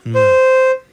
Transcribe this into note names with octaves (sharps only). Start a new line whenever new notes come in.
C5